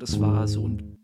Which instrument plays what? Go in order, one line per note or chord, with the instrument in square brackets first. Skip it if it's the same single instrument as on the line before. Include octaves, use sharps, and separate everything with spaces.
[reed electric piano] D#2 G#2